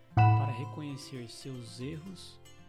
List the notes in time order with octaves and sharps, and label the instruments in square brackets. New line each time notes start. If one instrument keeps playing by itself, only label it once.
[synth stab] A2 F#5 B5 E7